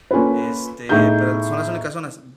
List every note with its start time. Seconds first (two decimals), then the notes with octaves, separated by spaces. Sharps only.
0.11 A#3 C#4 F4 A4 B4
0.89 A2 B3 D#4 G#4 G6